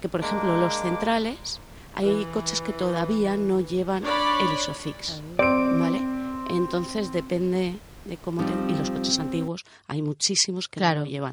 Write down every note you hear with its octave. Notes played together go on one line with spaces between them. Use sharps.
G#3 A#3 D4 D6
E3
D4 C#5 D5 B5
C4 D5 D7
F3 G3 C4 D#4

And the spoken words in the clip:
Que, por ejemplo, los centrales, hay coches que todavía no llevan el Isofix, Ah. ¿vale? Entonces depende de cómo te... Y los coches antiguos, hay muchísimos que no lo llevan.